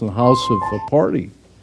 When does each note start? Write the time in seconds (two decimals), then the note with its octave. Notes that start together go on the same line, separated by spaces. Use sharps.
0.21 C6
0.42 C6
0.62 A5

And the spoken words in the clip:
in the house of a party.